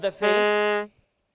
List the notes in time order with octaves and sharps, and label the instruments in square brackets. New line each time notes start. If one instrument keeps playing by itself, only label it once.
[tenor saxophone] G#3